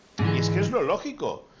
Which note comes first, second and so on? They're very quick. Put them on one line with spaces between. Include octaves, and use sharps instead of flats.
G#2 D3 E3 G#3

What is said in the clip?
Y es que es lo lógico.